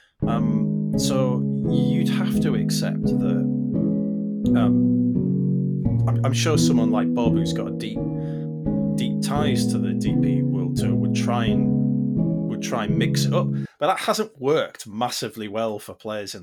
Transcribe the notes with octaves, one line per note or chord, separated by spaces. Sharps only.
D#3 G#3 C#4
C#3 G#3 C#4
C#3 E3 G#3 B3
D#3 G#3 B3
C#3 G#3 B3
E3 G#3 C#4
A#2 F#3 B3
C#3 F#3 A#3
A#2 A#3 C#4
E3 B3
E3 A#3 C#4
D#3 A#3 C#4
D#3 G#3 C#4
A#2 G#3 B3
C#3 E3 B3
A#2 G#3 B3
C#3 G#3 B3
E3 G#3 C#4
C#3 E3 G#3